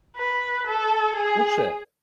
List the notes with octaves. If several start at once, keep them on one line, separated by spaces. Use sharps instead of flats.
B4
A4
G#4